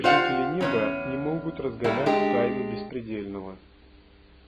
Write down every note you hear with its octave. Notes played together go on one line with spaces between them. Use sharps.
F4 G4 C5 D5 F5 F#5
E2 A#2 C#4
A2 G3 A#3 E4
G#3 D4 G4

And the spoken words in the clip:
жители неба не могут разгадать тайну беспредельного.